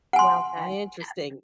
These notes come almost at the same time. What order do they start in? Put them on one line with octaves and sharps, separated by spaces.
F#5 G#5 C6